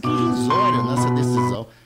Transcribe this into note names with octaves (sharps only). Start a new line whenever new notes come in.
B2 D6
B2
B2 C6
B2
B2 B5
B2
B5